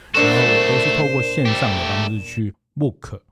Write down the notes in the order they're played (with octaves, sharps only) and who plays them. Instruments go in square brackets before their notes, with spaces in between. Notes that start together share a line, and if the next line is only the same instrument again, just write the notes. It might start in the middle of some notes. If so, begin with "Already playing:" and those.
[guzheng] A#2 D4 A4 [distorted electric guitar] A3 F#4 [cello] C5 [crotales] E7
[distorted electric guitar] A3 G4